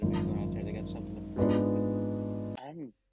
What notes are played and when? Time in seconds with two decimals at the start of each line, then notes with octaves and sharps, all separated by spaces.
0.02 G#1 F#2 F3
1.37 G#2 G#3 B3 D4 F4